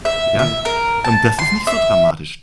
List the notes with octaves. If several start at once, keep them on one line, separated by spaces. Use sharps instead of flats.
E5
E5
A#4
A5
C6
E5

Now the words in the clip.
Ja, ähm, das ist nicht so dramatisch.